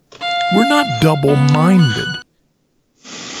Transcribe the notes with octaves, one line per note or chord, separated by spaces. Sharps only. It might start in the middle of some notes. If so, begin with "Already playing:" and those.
F5
B3
F#6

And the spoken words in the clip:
we're not double minded.